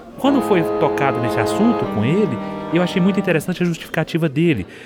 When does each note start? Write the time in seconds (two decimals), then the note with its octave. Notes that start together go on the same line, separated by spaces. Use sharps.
0.22 A2 F3 G#3
1.81 G2 D#3 G3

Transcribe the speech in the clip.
quando foi tocado nesse assunto com ele, eu achei muito interessante a justificativa dele,